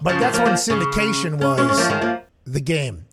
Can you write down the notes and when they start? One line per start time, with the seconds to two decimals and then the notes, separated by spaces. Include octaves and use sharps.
0.09 C#3 F3
0.21 A#2 D#3
0.33 F3 A#3
0.45 F3 A#3
0.70 C#3
1.41 C#4
1.57 G#3 C#4
1.69 C#4
1.77 F3 A#3
1.90 D#3 G#3
2.02 F3 A#3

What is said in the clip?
But that's when syndication was the game.